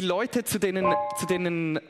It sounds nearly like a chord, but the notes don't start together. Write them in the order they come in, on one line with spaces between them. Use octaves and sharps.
D5 C6 G#5